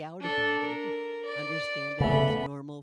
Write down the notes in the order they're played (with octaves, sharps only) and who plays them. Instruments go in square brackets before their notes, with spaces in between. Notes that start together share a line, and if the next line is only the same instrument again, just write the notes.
[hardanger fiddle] D4 A4
A#4
D5
[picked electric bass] C#3 A3 [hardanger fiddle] B3 B5